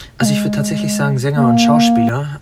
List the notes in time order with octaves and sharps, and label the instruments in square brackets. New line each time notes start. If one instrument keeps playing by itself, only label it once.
[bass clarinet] A#3
G#3
A#3